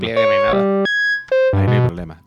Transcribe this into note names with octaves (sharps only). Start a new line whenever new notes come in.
C#5
G3
G#6
C5
G2
B2